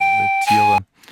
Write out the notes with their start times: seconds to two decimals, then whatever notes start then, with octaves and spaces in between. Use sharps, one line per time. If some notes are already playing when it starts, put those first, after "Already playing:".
Already playing: G5
0.46 G#5